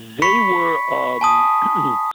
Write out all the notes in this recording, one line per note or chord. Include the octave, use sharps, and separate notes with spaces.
B5 C#6 B6 C#7
G#5 A5 D#6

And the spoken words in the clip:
they were, um,